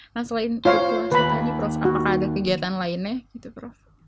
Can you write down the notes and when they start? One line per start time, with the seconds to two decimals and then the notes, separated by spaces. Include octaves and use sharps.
0.65 F4 C5 C#5 F5
1.12 D#2 B4 B5
1.85 F#4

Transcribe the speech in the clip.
Nah, selain berpuasa tadi, Prof, apakah ada kegiatan lainnya gitu, Prof?